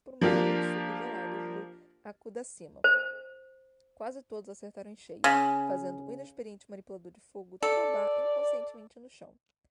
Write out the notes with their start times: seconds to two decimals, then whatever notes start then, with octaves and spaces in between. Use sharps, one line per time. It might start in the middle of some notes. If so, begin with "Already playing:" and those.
0.21 F3 A#3 D4 F4 G4
2.84 C5
5.24 C#3
7.63 A4 D5